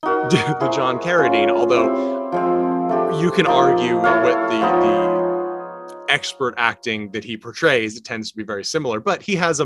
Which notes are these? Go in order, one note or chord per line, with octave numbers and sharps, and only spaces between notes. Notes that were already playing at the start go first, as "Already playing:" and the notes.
D#4 F#4 A#4
E4 G#4 C5
G#3 C#4 F4
C4 E4 G4 C5
F3 G#3 C4
A3 D4 G4
F3 A#3 D#4
E4 A4 C#5 F5
F3 G#3 B3 D#4